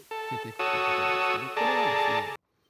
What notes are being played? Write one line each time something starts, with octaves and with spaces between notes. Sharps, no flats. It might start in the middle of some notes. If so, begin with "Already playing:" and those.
A4
F#4 A4 C#5 D#6 E6
G#4 A4 D5 A5 A#5